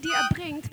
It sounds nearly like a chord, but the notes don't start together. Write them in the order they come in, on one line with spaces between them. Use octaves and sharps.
F#6 D#6 G5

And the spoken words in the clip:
die er bringt.